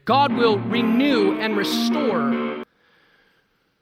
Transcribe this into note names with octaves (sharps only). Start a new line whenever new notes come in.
A#2
F#3 A3 C4 G4
A#2
F#3 A3 C4 G4
A3
D#4 F#4 A#4
A3
D#4 F#4 A#4
A#3
F#4 A4 C5
A#3
F#4 A4 C5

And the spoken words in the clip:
God will renew and restore